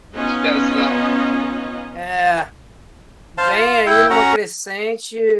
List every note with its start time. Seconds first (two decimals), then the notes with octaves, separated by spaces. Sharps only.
0.14 B3 C#4 D#4 F4 D#5
3.38 C5 F5 A5
3.52 F4
3.86 E4 G5
4.10 C#4 F#4 F#5 A#5